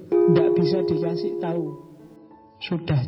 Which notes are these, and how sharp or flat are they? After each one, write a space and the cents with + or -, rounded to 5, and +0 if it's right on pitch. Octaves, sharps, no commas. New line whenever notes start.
F4 +0 G#4 -20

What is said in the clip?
Tidak bisa dikasih tahu. Sudah